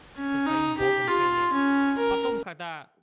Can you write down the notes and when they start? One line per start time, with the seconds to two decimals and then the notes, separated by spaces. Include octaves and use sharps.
0.17 C#4
0.46 D#4
0.77 G4
1.07 F4
1.52 C#4
1.97 A#4